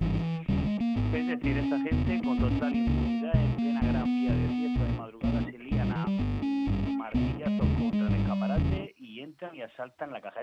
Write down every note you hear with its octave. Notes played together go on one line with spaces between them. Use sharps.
G#1 G2 E3
E1 D#2 C#3 G3
G#3
A#3
G#1 G#2 B3
B1 B2 C#4
E1 E2 C#3 B3
A#3
B3
A#1 G#2 A#3
C#4
B3
A#3
C#2 C#3
B1 B2 G#3
A#3
G1 G2 A#3
B3
E1 E2 B2
B1 A#2
B1 B2 A#3
B1 A#2 G#3
G3
E3
G3
G1 G2 B3
C#4
G#1 G2
C#2 B2 B3
G#3
E1 D#2 C#3 G#3
A#3
G#3
G#1 G#2 G3
E1 E2 C#3